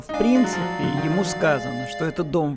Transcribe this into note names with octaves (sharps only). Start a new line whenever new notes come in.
D#4
D4 F5 G#5
G#3 D5 F5
F#3
F3
F#3
D3
D#3
F3
F#3
G#3